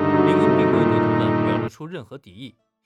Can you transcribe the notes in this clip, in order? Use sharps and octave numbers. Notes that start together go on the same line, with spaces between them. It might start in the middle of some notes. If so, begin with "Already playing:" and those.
Already playing: G2 D3 D#3 G3 A3 D#4
F#3
C3
G2 A#2 D#3 A3 D#4